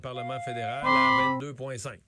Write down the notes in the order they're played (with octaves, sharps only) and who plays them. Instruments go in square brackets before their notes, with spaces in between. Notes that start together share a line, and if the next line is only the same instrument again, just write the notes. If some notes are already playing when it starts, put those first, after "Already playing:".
[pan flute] F5
[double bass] C4 [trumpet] B5 [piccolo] C6 [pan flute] D6